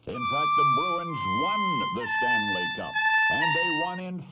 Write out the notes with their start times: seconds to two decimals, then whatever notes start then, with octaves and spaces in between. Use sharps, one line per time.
0.16 D6
1.09 C6
2.02 A5
2.95 A5
3.41 A#5